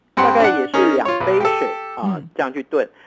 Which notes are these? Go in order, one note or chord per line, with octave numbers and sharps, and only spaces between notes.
G2 C4 G4 F#5 C6
D4 F#5
C#4 D#4 G#4 A#4
F4 C#5
B1 B4
G4 A4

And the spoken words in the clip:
大概也是两杯水啊，这样去炖。